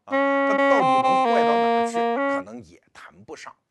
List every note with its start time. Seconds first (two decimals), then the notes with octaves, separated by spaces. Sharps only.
0.12 C#4
0.58 C#4
0.80 C4
1.03 C4
1.25 A#3
1.94 A#3
2.17 C#4